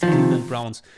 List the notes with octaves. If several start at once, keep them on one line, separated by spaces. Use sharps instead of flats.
C3 D#3 F3